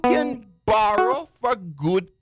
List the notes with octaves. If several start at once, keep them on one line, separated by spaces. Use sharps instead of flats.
B3
F#4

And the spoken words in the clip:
can borrow for good